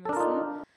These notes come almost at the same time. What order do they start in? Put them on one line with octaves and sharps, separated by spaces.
A4 D4 A#4 F4 D#4